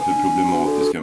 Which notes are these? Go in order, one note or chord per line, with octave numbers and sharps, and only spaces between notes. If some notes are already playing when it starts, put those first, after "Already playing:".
Already playing: G#5
D4
D4
F#4
A4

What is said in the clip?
för problematiska